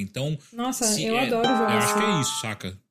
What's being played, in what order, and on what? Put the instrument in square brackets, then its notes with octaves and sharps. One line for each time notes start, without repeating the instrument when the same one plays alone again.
[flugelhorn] G#3 [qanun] G5 [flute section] A5 D6 E6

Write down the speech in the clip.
Então. Nossa, eu é, adoro o jogo Eu assim. acho que é isso, saca?